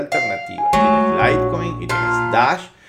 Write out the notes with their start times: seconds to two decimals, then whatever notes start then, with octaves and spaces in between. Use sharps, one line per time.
0.12 F5
0.58 G#5
0.73 F#3 G#3 A3 C#6
1.20 A#1
1.89 A#2 F4 A5 C6 F6